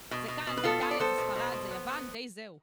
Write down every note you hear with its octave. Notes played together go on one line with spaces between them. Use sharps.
B2
B2
B2
B4
B3 F4 A4
B3
D5
B3 A4 C5
B2
B2
B2
B3
B3